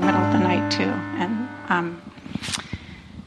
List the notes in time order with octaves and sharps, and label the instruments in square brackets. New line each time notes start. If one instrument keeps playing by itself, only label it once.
[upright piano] G#2 D4 E6